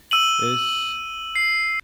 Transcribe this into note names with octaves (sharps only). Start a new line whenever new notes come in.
E6 D#7 F#7
C7